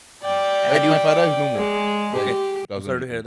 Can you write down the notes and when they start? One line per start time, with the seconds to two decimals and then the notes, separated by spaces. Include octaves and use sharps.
0.23 D5 G5
1.55 G#3
2.14 G4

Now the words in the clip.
Mm. Had like you- my father is no more Okay. like I'm sorry to hear 2018.